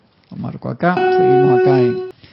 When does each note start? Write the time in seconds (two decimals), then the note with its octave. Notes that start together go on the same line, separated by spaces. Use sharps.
0.97 F#4